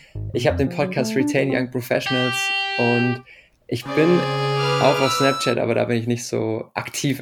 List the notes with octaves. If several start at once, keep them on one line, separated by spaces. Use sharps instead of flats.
G#1
B2
F2
F3
F#3
A3
D4
F#3
C4
G4
C#3 C4 G#4 D5
B4 D6 F6
E6